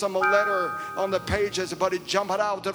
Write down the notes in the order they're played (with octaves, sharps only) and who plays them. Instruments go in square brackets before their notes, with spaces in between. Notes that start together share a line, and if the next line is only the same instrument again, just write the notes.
[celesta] G#5 D#6 F6 G6 D7